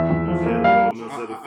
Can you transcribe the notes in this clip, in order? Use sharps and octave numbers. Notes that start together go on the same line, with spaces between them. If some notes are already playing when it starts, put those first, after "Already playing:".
Already playing: E2 E5
E2
F3
A#3
G3 F5